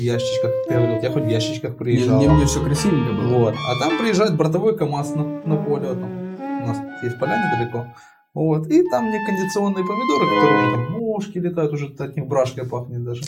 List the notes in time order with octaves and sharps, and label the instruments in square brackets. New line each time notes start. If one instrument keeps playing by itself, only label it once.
[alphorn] C5
E4
D#4
[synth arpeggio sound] D2 B5 [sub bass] D3 [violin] G#4 C5 [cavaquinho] A#4 A#5
[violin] A#3 [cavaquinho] A4 A#4 D5
[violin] C#6 D6
[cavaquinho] A4 G5 B5
[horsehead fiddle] D4
G3 G#3
F#3
C#4
F#5
F#5 G#5
[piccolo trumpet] A5
C6
[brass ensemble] G#2 B4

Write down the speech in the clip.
ящичках, как ты говорил. Я хоть в ящичках приезжал. Мне, мне все красивенько было. Вот. А там приезжает бортовой КАМАЗ на, на поле, там у нас есть поля недалеко. Вот. И там некондиционные помидоры, которые уже там мошки летают, уже от них брашкой пахнет даже.